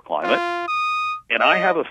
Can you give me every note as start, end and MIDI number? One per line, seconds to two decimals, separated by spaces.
0.23 0.65 65
0.68 1.17 87
1.39 1.72 75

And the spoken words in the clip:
climate, and I have a